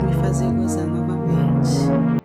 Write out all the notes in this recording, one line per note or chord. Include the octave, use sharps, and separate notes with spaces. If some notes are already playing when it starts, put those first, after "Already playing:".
Already playing: C#2 C#3 E3 A#3
F#2 D#3
D#2 C#3 E3 A#3
B3
C#4
C#3 E3 A#3